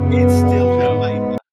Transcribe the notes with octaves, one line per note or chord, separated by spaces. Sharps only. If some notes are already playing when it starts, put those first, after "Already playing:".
Already playing: F#2 C#3 B3
G#2